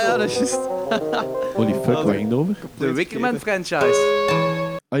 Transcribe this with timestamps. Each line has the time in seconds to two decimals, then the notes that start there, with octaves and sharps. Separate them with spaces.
0.07 B2
0.35 B3
0.52 C4
0.69 F#3
0.85 C#3
1.01 D#3
1.20 C3
1.34 C5
1.55 G3
1.70 C3
1.87 A#3
2.03 E2
3.81 G#3 C#5
4.28 E3 A5